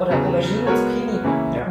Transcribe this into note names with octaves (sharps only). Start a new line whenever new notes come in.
E2 C#3 F#3 B3
G#3 B3 F#4 A#4 C#5
C#3 E3 A#3 C#4 E4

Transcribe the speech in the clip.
Oder Aubergine, Zucchini. Ja.